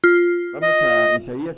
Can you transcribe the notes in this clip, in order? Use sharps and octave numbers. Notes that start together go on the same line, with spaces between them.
F4
D#5